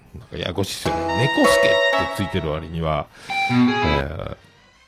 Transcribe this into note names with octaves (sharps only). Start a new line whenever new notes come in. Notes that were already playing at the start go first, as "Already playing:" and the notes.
E3 G#3
A#5
B4 C#5 E5
C#4 E5
G5
B2
G#4
E4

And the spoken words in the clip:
かややこしいですよね。猫助ってついてる割には、えー、